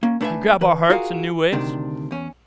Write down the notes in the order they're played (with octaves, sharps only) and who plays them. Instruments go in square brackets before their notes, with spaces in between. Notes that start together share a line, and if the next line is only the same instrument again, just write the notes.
[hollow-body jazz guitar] A#3 C#4
A3 D4 B4 C#5 E5 G#5
E3 B4
F4 F#4 G#4 A#4 F5
D2 C3 D#3 D4
E2 C#4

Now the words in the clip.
and grab our hearts in new ways.